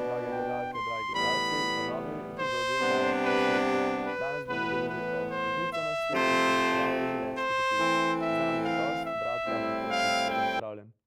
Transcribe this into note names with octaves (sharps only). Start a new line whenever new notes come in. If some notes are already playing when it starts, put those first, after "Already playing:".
Already playing: B2 B3 D4
G5
C6
A2 E3 G3 B3 B5
C5
C3 G3 B3 D4
B4
B4
A2 E3 B3 B4
B4
C5
E5
C3 F3 A3 C4 C5
C5
E3 A3 C4
E5
F5
E5
A2 G3 C4 E4
F5
G5